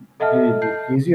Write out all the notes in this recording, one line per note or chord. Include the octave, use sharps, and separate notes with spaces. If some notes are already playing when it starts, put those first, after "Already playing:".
A4 D#5 E5 F#5 A5 F6
A5 G6 C7